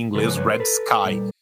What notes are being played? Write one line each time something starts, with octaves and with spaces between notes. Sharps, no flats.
C#3 F3 G#3 A4 B4
B4 C#5
B4 C#5
A#4 C5
A4 B4
A#2 G3